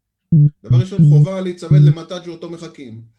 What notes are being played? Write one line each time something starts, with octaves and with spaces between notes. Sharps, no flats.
E3
D3
B2
E3
D3
D3